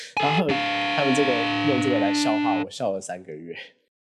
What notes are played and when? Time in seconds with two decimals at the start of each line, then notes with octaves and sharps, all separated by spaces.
0.17 A4 G#5
0.50 D4 F5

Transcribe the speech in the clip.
然后他们这个用这个来笑话我，笑了三个月。